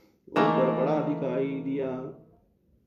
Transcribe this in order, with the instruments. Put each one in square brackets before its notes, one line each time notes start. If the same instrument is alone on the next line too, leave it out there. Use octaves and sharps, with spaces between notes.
[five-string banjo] E3 A3 A#3 D#4